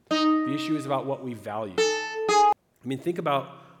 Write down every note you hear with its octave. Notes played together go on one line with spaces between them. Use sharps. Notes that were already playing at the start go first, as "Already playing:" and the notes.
D#4
A4
G#4